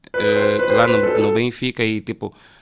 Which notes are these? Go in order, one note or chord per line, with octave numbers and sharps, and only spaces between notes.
B4
C5
B4
C5
B4
A4
A4